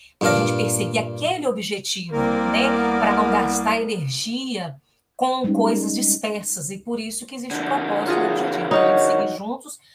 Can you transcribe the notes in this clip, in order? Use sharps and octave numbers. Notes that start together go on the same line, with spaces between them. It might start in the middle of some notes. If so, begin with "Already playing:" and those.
G2 A#2 D4 F5 D6
C2 A#3 C4 A#4 D5
B3
G3 G#3 C#4 D#4
D3 F3
F4 F#4 G#4
D#4 F#4 C#5 F5 F#5